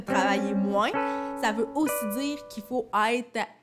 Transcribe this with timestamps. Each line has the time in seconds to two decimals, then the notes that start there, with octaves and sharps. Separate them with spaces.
0.08 G3 C4 C#4
0.94 C#4 A4 B4
1.86 B4 D5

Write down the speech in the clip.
travailler moins, ça veut aussi dire qu'il faut être